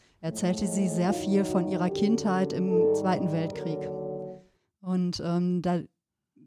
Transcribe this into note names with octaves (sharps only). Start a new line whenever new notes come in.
A2 F3 G#3
G2 D#3 F#3 F4
F#4
F#2 D3 G3 G4
G#2 D#3 G3 A4
D#2 D3 F#3 A#4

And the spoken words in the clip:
erzählte sie sehr viel von ihrer Kindheit im Zweiten Weltkrieg. Und ähm, da